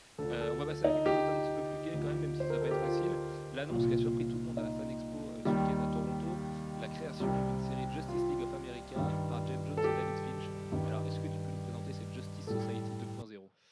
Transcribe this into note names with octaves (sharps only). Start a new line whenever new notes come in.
D2 D3 F3 A4
A4
D#4
G4
D2 D3 F3
C5
A#4
A4
G4
F4
C2 A#2 F3
D#4
D#2 D#3 G3
C2 C3 G3
F4
G2 D#3 G3
A4
G4
G2 D#3 G3
A2 G3 A4